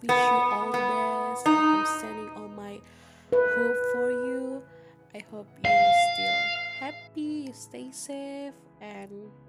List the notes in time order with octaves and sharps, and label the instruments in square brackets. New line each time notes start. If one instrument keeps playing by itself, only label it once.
[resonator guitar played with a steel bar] B3
B3
D#4
[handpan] B4
[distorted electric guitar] F5